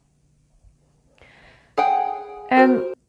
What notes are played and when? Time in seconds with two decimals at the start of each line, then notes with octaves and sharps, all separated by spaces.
1.78 G#4 F#5 G5
2.57 F#4 A#4 C5